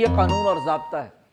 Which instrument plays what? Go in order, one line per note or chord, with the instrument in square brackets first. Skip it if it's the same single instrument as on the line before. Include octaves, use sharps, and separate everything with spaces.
[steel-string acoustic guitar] F2
A#5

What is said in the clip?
یہ قانون اور ضابطہ ہے